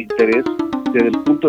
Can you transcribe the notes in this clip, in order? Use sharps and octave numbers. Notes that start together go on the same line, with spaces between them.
G#4
F4 G4
E4 F#4
D#4 F4
D4 E4
C4 D4
C4 D4
C4 D4
C#4 D#4
D4 E4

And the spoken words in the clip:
interés desde el punto